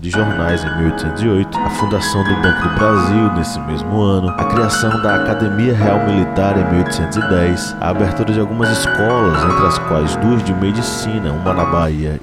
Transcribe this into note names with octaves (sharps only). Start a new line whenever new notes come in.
C#3 E3 G#3 B3 D#4 F#6
F#6
G#6
F#6
C#3 E3 G#3 B3 D#4
G#2 E3 B3 A#5
B5
G#6
G#2 E3 B3 G#6
F#6
D#6
C#6
A#2 G#3 B3 D#6
A#2 G#3 B3
D#6
G#2 D#3 A#3 C#4 C#6
E6
F#6
E6
G#2 D#3 A#3 C#4 F#6
C#2 C#3 E3 A#3 E4
C#2 C#3 E3 A#3 E4
G#6
E6
G#2 D#3 A#3 C#4 E4 F#6
G#2 D#3 A#3 C#4 E4
E2 B2 F#3 C#4 E4 F#6
F#6
C#6
E2 B2 F#3 C#4 E4 E6
D#6
C#6
D#6
C#2 B2 A#3 E4
C#2 B2 A#3 E4
C#3 E3 B3 D#6
C#6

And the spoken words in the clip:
de jornais em 1808, a fundação do Banco do Brasil nesse mesmo ano, a criação da Academia Real Militar em 1810, a abertura de algumas escolas, entre as quais duas de medicina, uma na Bahia